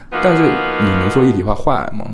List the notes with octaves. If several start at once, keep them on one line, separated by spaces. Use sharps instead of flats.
F3 A#3 B3 D#4 F#4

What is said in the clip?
但是你能说一体化坏吗？